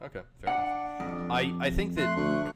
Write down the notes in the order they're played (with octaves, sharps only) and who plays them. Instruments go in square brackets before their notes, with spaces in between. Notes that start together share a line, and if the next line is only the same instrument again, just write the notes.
[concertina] D4 [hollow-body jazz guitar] F#5
[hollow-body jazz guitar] F2
[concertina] A3 C6 F#6
[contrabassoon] D2 [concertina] A3 C#6 F#6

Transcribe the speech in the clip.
Okay. Fair enough. I I think that